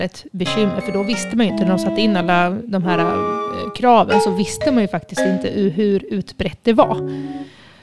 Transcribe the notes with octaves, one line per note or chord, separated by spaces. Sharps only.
C#3 C4 G#4 D#5
B3 D5 C#7
F#3 A#4
G#3 E4
G#3 E4 D6
A4 G#5 A#5
D#5
C4 C5 D#5
D3 C#4 F#4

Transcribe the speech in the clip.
ett bekymmer, för då visste man ju inte när de satte in alla de här eh, kraven så visste man ju faktiskt inte hur utbrett det var.